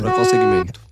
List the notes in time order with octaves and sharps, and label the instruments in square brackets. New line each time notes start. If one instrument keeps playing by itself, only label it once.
[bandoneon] F#4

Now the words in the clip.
pra qual segmento?